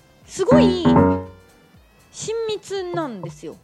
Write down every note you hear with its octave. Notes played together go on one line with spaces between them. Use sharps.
E2
E2
F#2